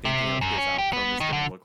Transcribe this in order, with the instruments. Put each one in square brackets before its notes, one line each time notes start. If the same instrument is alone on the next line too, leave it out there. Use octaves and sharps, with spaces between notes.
[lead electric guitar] C3
F#2
C#4
G4
B3
D#3
D3